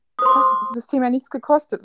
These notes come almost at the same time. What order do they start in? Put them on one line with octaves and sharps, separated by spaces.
D#6 C5 C6 D6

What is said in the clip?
kostet das System ja nichts gekostet.